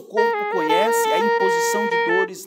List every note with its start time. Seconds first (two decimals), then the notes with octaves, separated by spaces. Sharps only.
0.17 A#4
0.34 G#4
0.52 A#4
0.69 A4
0.87 A#4
1.05 A4
1.21 A#4
1.40 A#4
1.92 A#4
2.09 A4